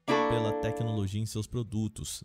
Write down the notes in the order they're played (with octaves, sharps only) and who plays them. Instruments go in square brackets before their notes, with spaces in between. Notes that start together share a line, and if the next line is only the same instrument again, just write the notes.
[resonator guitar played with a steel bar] A#3 D4 E4 F#4 A4